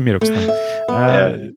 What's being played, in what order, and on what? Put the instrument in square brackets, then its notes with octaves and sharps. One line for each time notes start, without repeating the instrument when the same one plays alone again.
[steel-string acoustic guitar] A3
E5
B3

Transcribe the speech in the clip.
hem hier ook staan. Uh,